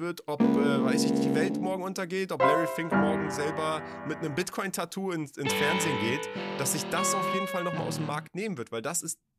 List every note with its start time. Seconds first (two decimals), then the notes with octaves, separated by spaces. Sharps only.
0.40 C#2 A#3 B4
1.49 D2
2.40 C5 E5 F5 B5 C6
2.91 E2 G2 E3 G3 F6
5.46 G2 A4 B4
6.36 G3 F4
6.98 C#5
7.74 A#2 D#3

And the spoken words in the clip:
wird, ob, äh, weiß ich nicht, die Welt morgen untergeht, ob Larry Fink morgen selber mit einem Bitcoin-Tattoo ins, ins Fernsehen geht, dass sich das auf jeden Fall nochmal aus dem Markt nehmen wird, weil das ist